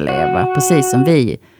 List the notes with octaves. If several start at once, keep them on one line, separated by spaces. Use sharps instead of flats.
F#4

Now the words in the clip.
leva. Precis som vi